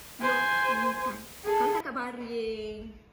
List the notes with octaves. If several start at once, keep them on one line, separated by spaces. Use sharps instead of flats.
C5 G#5
G#4 A4